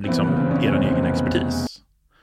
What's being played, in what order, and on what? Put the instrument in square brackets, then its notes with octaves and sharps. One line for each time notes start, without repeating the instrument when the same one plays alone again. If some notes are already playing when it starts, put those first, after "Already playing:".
[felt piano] C4
E3 B3
C#3 B3
C4
E2 C#4
F1 C4
F1 C4
B3